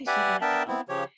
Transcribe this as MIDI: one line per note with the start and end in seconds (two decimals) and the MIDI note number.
0.07 0.36 67
0.07 0.36 71
0.07 0.36 74
0.07 0.36 76
0.07 0.36 78
0.07 0.36 80
0.41 0.63 59
0.41 0.63 62
0.41 0.63 70
0.41 0.63 76
0.41 0.63 79
0.41 0.63 81
0.68 0.81 59
0.68 0.81 60
0.68 0.81 64
0.89 1.04 49
0.89 1.04 53
0.89 1.04 67
0.89 1.04 73